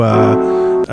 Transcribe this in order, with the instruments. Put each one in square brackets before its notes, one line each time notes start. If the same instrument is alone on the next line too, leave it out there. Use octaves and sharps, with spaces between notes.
[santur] F#3 A3 C4 D#4